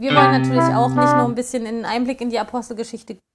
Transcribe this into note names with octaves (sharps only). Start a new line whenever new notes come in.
D3
C3 G4
E4
D4